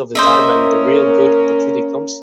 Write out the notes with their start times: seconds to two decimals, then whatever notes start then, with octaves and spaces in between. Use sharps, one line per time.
0.15 A#3 C#4 A#4 C5 D#5 E5